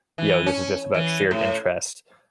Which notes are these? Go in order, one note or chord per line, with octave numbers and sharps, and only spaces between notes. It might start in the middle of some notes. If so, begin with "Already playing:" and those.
E3
C#4
E3
A2